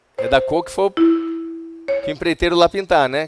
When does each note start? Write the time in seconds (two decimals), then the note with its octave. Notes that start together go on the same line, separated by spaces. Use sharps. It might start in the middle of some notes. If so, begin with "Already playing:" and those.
0.19 C5
0.97 E4
1.88 C#5